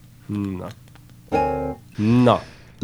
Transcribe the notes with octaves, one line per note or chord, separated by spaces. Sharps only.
D2 C4 A#4 C#5 F#5 G#5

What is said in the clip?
Na. Na.